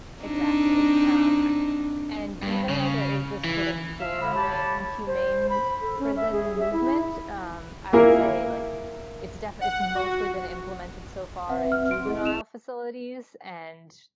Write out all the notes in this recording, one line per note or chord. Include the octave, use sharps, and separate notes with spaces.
C4 D4 D#4
G2
C#3
E3
E5 F5 E6
D3 G#3 B5
G4 C#5 A5
C5
B5
A4
C#4
E5
G#4
E5
E4
A#3 E4 G#4 A#4
F#5
F#4
C4 B4 E5 F#5
F6
F#5 C6 D7
C4 E4 G#4 D#5
E7 F7